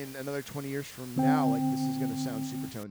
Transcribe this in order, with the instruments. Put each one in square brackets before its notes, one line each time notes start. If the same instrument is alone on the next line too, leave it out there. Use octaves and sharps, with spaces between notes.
[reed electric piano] D3 C4 G5